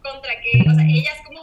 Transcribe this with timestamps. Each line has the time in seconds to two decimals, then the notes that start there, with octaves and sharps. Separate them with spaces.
0.54 B2
0.60 F#3
0.66 D#3